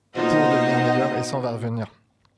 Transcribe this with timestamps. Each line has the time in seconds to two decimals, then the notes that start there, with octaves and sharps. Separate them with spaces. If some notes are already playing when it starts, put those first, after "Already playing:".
0.15 B2 A#3 D#4 F4 C5 D#5 F#5